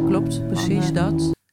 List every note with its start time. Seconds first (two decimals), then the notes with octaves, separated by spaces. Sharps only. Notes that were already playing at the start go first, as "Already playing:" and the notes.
Already playing: A#2 D#3 C#4 E4
0.13 A#2
0.40 A#2
0.68 D#3
0.97 E2